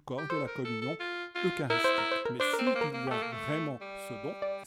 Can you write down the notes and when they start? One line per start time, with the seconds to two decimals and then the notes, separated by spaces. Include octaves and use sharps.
0.18 G4
0.30 A4 C5
0.47 A#4
0.65 A4
0.82 A4
1.00 F4
1.35 F4
1.70 E4 A#4
1.84 C5
1.98 A#4
2.12 C5
2.25 A#4
2.40 D4 C5
2.53 A#4
2.59 C4
2.67 C5
2.75 A#3
2.81 A#4
2.94 A#3
3.07 G4
3.11 A3 A4
3.22 A#3
3.32 A3
3.81 G3
4.42 D5